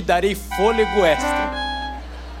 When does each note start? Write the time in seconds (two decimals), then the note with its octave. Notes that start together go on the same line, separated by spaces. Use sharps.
0.51 F#5 G5 B5
1.16 C4 D4
1.54 G#5